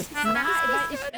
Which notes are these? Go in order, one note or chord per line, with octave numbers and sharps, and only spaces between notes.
D4
E5
C#4
E4